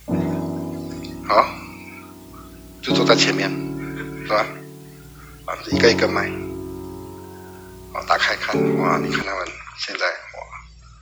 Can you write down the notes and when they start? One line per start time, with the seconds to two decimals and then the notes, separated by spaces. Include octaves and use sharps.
0.08 F#2 E3 B3 D4
2.89 D3 F#3 C#4 E4
5.72 F#2 C#3 F#3 C#4 E4
8.53 D3 F#3 A3 C#4 G4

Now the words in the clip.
好，就坐在前面，是吧？啊，一个一个卖，啊，打开看，哇，你看他们现在，哇，